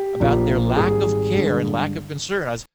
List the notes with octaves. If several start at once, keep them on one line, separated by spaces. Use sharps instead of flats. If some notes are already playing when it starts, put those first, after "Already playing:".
Already playing: G4
A#1 A#2 F3 A#3
G#1 G#2 G3 G#4
G2 D3 G#3